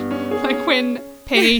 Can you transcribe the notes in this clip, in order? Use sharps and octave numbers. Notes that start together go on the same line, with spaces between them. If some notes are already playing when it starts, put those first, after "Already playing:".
Already playing: G2 B3
C#4
G#4
C#4